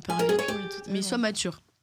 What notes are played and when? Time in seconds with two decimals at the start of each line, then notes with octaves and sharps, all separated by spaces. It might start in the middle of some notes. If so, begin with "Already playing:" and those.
0.10 G#5
0.19 A#4
0.29 G#4
0.39 C#5
0.48 G4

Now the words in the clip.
parler. Danger. Oui, tout à Mais sois mature.